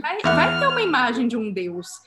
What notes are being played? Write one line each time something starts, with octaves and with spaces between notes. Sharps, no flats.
E2 E4 F#5 F6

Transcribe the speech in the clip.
vai, vai ter uma imagem de um deus.